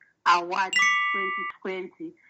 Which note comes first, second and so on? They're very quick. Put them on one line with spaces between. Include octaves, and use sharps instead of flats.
F7 B6 D6 C#7